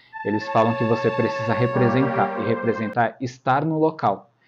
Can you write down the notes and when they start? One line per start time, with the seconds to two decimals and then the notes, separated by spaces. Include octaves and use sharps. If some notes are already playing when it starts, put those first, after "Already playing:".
0.12 A5
0.43 C#5
1.72 G3 A#3 G4
2.35 C5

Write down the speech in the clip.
Eles falam que você precisa representar, e representar estar no local.